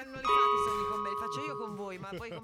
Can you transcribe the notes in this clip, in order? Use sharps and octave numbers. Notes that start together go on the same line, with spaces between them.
G#4 B5 C#6 D#6